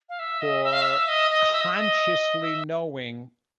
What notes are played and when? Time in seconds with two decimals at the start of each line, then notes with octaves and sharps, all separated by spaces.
0.09 F5
0.19 E5
0.41 D#5
0.64 E5
0.73 F5
0.82 E5
1.08 D#5
1.31 D#5
1.53 E5
1.61 D#5
1.77 D#5
2.41 E5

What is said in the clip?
for consciously knowing